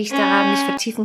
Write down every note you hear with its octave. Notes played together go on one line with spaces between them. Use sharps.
C#4